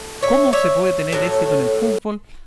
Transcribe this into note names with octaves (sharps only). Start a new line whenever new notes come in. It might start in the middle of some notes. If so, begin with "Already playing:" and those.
Already playing: A3
C#5 E5
C#5 E5
A2 F#3 A3